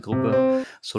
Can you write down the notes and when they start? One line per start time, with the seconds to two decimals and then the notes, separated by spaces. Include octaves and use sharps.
0.12 C3
0.32 C4